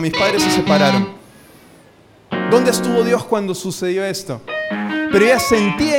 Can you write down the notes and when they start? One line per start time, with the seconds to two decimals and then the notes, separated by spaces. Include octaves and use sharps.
0.14 B4 C#5
0.37 D#4 F#4
0.67 G3
2.32 F#3 A#3 C4 D#4 F4
4.50 D#5
4.71 G#2
4.90 D#4
5.11 C#4
5.26 F4
5.37 C#5
5.53 D3
5.77 A#2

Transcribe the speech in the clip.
mis padres se separaron? ¿Dónde estuvo Dios cuando sucedió esto? Pero ella sentía